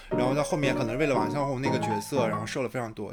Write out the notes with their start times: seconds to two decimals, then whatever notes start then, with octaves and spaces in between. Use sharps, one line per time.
0.11 D3 F#3 A#3 D#5
0.25 C#5
0.38 C#5
0.50 C5
0.63 D3 F#3 A#3 C#5
0.76 D5
0.88 D#5
1.01 E5
1.14 D3 F#3 A#3 A#5
1.40 B5
1.65 A2 E3 G#3 A#5
1.82 G#5
1.90 A5
2.16 A2 E3 G#3 A5
2.33 C#6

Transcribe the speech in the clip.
然后到后面可能为了王向红那个角色，然后瘦了非常多。